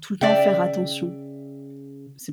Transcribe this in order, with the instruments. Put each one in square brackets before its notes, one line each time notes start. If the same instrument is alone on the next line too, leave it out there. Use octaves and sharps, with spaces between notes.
[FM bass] C#3 [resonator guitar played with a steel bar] D5 E5 G5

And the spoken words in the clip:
tout le temps faire attention? C'est